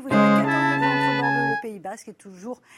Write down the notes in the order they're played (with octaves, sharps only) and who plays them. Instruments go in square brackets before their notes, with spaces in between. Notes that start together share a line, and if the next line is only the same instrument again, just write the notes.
[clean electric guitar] C#3 [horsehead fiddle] G#3 [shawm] C5
[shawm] E4 [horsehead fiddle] A5
[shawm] B4
G#5